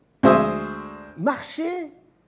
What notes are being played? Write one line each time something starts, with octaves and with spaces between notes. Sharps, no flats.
D2 G#3 C5 E5 D#6